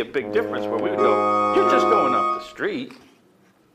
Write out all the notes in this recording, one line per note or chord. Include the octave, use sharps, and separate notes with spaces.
G#2
F#4 G#4 D#5 C#6 D#6
F4 F#4 A#4